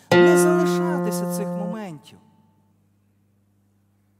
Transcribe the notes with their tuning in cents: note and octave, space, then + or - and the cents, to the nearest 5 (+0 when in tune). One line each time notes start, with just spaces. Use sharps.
F3 +15